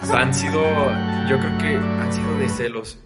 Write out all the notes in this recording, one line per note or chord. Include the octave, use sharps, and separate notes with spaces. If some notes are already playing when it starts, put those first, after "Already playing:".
Already playing: G2 F#3 C#4
A5
A5
G2 F#3 A3 G5
G5
F#5
A5
G5
F#5
E5
F#5
E5
D5
B4
C#5
B4